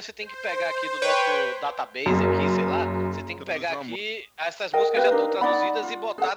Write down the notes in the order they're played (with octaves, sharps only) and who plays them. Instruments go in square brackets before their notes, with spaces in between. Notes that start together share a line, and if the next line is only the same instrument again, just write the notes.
[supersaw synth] C5
[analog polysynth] B4 C#5 G5
[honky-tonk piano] F#1 F#2
[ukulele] G#4 A#4 D#5 G5
G4 B4 F5
D4 D#4 A#4
D#4 D5 F#5 B5
F4
G#4 A4 F#5